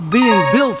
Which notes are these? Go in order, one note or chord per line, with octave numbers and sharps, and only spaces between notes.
D#6
A#5
C#5